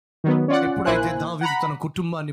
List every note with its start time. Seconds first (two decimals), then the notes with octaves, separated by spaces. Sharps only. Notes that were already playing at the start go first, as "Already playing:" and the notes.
0.24 D#3 F#3 B3
0.48 C#4 F4 D5 F#5
0.85 A#1 A#3 E4 C5 G#5 F#6
1.41 F#5 A#5 B5